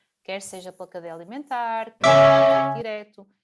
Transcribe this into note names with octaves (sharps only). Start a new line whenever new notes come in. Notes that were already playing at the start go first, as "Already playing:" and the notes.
C#3 C#4 E5 D6 E6